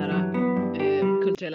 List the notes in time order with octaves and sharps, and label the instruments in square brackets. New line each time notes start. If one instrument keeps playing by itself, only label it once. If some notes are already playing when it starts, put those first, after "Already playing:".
Already playing: [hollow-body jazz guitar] G2 [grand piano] E3
[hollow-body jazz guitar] F#3
B3
G2
G4
G3